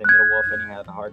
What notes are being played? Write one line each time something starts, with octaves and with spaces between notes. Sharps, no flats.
F#6 G#6